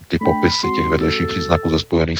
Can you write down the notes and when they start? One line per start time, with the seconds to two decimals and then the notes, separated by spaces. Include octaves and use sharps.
0.21 A3 D4 G5 B5
0.63 G#3 C4 F#4 C6
1.00 A4